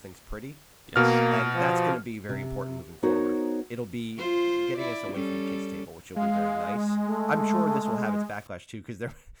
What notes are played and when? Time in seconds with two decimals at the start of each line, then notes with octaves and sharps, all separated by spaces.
0.96 B2 A#3 F6
1.55 F3
2.29 C3
3.03 B3 D#4 F#4 A#4 C5 C#5
4.18 F4 C5
4.77 E4 D5
5.12 G3 C#4 A4
6.16 G#3 F5
7.05 A3